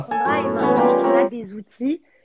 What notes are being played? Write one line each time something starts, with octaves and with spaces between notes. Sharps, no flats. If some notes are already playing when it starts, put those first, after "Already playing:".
A4 G#5
F#2 A2
E3 B3 C#4
G3 A#3 F4 G4
C4 A#4 C#5